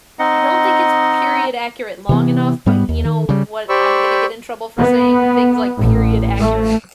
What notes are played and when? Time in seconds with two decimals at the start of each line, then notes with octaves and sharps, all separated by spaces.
0.19 C4 D#4 D#5 F#5
2.09 C3 E3 B3
2.66 G#2 G3 B3
2.89 D#2
3.05 D#3
3.29 C#3 G3
3.69 G4 C5 D5 B5 C#6 E6
4.79 B3
5.77 A1
6.40 A3